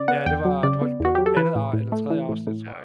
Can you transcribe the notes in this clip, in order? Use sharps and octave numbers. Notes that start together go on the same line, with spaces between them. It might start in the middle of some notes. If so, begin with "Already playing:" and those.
Already playing: C#3 D5
B3 F#5
E2 G5
F#3
C#3 D5
B3
E2 F#4
F#3 G4
A4
E3 B4
A2
A2
A3
E3
A2
A2